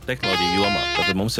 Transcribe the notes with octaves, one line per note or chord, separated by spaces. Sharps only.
F4
G#4
F4
G#4
F4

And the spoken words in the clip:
tehnoloģiju jomā, tad mums